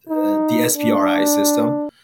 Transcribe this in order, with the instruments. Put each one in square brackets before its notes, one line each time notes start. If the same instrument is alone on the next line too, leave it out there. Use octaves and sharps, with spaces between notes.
[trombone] D#4
D4